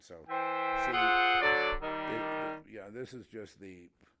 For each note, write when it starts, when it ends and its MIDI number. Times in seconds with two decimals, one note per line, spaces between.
0.29 0.89 52
0.29 0.89 72
0.29 0.89 76
0.29 0.89 79
0.92 1.39 65
0.92 1.39 68
0.92 1.39 69
0.92 1.39 72
0.92 1.39 78
1.41 1.71 50
1.41 1.71 54
1.41 1.71 74
1.81 2.54 51
1.81 2.54 55